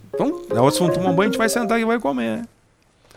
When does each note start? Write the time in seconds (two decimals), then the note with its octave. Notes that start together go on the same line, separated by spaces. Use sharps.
0.14 G#4 C#5
0.32 F4
0.51 G#4 C5
0.64 C5
0.69 D#4
0.76 C5
0.84 D#5
0.88 F4 C#5
1.07 C#4 C#5
1.25 C4 A#4
1.35 C5
1.44 G4 C#5
1.53 D#5
1.62 G4 F5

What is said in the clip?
Então, elas vão tomar um banho, a gente vai sentar e vai comer.